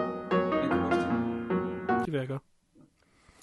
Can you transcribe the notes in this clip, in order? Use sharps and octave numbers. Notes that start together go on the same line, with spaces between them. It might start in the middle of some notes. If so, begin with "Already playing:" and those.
Already playing: F#3 D#5
F#3 C#5
D#4
F2 F4
F4
A#2
F#3
A#2 F#4